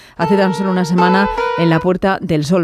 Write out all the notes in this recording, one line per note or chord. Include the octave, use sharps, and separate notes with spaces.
A4 A#4
A4 B4
A#4 B4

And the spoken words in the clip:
hace tan solo una semana en la Puerta del Sol.